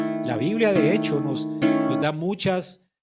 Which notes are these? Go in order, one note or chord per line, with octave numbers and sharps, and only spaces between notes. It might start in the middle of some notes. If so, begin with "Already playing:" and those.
Already playing: D#3 A3 E4
D#3 A3 E4
D#3 A3 C#4 E4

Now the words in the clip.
La Biblia, de hecho, nos, nos da muchas,